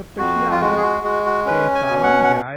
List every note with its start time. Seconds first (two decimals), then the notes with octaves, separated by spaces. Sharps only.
0.18 F2 F#4
0.52 F4
0.61 G#3 F#4
0.77 G#4
0.83 F#4
1.03 G#3 F#4
1.26 F#4
1.46 C#4 B4
1.75 G#5
1.89 B2
2.03 F#5
2.24 F#5